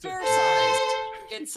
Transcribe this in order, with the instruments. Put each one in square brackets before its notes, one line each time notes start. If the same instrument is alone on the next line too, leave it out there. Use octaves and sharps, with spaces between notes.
[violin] A4 C5